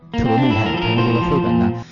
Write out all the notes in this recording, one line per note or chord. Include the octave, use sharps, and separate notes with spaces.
A#3
C4
D4
A2 E4
A#4
F3 A4
A#4
A2 C5
F3
A#2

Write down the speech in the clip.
特别厉害，她说这个绘本呢